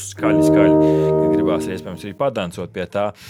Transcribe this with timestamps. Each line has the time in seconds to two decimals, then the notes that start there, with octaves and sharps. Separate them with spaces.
0.20 D#2 D#4